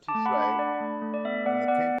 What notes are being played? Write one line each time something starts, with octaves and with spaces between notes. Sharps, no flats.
A5 D6
A3
F#5 B5
D4
F#5 B5
D4 D5
A3
A3
D5
B3 E5
B3 D5 F#5
B3 D5 F#5